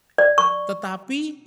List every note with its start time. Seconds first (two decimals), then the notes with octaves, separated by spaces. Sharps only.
0.18 D5
0.38 C#6